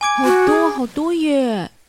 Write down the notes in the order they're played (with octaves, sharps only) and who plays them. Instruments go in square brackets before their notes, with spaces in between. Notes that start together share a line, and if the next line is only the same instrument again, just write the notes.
[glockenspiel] G#5 D6 G#6 D7
[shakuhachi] F#4
G#4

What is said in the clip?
好多好多耶！